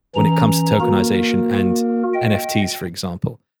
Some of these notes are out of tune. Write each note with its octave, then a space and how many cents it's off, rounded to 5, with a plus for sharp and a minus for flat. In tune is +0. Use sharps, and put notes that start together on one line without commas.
E3 -15 C#4 +0 A#5 +0
A#3 +10 F#4 -35 A#4 +0
D#5 +15 G5 -15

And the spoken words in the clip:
when it comes to tokenization and NFTs, for example.